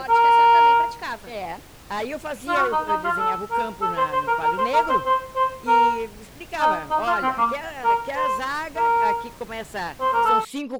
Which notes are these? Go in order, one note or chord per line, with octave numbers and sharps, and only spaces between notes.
A#4
F4
F#4
D#4
D#4
F4
A4
A#4
A4
C5
C5
A#4
A#4
C5
A#4
C5
C5
C5
A#4
D#4
D#4
F4
C4
A#3
A#4
C5
A#4
C5
A#4
A4